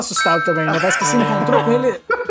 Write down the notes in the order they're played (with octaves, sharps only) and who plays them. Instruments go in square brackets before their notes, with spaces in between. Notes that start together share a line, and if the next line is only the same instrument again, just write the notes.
[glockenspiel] E6 G6 C#7
[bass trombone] D3 [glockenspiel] B5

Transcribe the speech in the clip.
assustado também, né? Parece que se encontrou com ele,